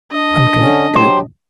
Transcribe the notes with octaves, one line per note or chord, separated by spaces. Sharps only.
D4 D#5
D3 C#4
F#3 G4 C5